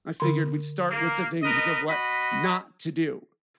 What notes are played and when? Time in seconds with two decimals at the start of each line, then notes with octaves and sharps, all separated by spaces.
0.20 D3 C6
0.91 A#3
1.43 A#4 B4 D#5
1.88 F#4 D#5 B5